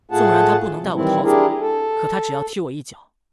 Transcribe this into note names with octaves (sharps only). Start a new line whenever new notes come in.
A2 A3 F4 G#4 F#5 A5
C3 F#3
D#3 E3 G3 C4 E4
D4 E4 G4 G#4 A#4
A4